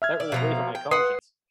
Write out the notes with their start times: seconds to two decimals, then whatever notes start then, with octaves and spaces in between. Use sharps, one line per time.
0.02 E5 F6 G#6
0.20 D5
0.32 B2 F3 A#5
0.75 G5
0.91 B4 F#5 C6 D#6 C7